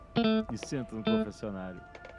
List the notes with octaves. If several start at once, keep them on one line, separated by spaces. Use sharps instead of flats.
A#3
A3
A3